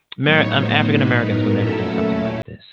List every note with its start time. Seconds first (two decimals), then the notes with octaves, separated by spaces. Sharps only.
0.22 A2 F#3 B3 D#4 C#5
0.56 C5
0.89 B4
1.23 A#4
1.56 A#2 F#3 A3 C#4 E4 A4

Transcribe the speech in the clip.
um, African Americans will never do something like this.